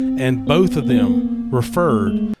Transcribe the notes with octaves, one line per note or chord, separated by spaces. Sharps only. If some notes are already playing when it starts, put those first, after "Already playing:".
Already playing: C4
B3
A#3
B3
A#3
A3
G#3